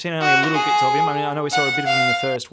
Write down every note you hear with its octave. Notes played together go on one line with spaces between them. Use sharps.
F#4
G#4
F#5
F5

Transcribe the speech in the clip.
seen only a little bits of him. I mean, I know we saw a bit of him in the first